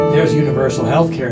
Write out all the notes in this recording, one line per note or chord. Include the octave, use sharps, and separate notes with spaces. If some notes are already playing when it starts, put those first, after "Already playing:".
Already playing: E2 D3 E4 A4 D5
A3
E2
E4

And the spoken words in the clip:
there's universal healthcare